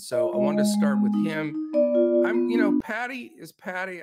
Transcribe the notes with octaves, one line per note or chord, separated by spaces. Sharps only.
F4 D#5
G#3
G#3
G#3
B3
D#4
D#4
D#4
B3 D5
F4
F4
B3
D4